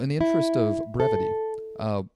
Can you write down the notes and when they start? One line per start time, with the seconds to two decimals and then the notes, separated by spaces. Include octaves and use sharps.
0.21 E4
1.00 A4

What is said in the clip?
in the interest of brevity, uh,